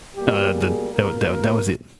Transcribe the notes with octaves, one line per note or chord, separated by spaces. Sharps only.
C#2 B2 G3 A#3 G4
G#4
C#2 B2 A#3 A#4
A#4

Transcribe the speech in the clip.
Uh, the, that, that that was it.